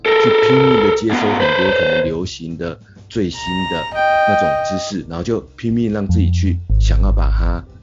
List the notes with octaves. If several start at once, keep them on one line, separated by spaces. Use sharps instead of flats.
A4 A#4
D2 B3
B4 C5
A#5
D#5 G5
F2
G#1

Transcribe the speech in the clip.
去拼命的接收很多可能流行的最新的那种知识，然后就拼命让自己去想要把它